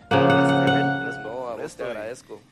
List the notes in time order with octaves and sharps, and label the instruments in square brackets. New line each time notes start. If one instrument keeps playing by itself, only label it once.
[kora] C#3 F3 A#3 F#5
F#5
F#5
F#5